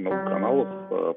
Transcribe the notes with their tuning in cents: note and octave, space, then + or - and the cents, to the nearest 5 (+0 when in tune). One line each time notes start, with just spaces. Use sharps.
G3 -30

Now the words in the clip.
много каналов э,